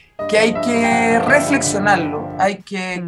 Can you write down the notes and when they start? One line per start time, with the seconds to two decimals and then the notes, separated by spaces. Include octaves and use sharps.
0.19 G2 D#5
0.38 F3
0.55 G2 E5
0.74 G2
0.84 G5
0.92 F3 F#5
1.10 F3
1.27 D3 E5
1.47 G2
1.64 D3
1.82 D3
2.01 D3
2.18 F3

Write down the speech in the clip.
que hay que reflexionarlo, hay que mm.